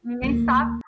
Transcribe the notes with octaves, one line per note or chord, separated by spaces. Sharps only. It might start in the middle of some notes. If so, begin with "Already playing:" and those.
D2 G3 A#3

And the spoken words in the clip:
Ninguém sabe.